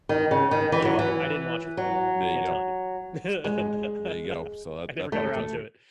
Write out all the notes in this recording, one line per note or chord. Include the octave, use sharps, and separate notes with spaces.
D#3
C#3
D#3
E3
F#3
E3
F#3
G#3
A3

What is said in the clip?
you know what? I didn't watch it. There you Can't go. tell you. There you go. So that, I never that got probably around tells to you, it.